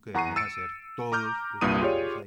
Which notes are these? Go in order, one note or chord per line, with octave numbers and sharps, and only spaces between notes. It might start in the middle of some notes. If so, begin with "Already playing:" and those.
E2 F#5 A#5 C#6 C7 D#7
E6 A6 C#7 D7
A#5 D6 F6 G6
C2 G2 A#2 A#3 D#6 D#7
F4 G4 G#4 C#5 D5